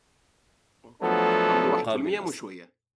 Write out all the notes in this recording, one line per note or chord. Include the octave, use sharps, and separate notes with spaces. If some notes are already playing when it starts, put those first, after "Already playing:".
F3 F#3 A3 B3 D4 A4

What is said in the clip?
أوكي. برضو 1% مقابل مو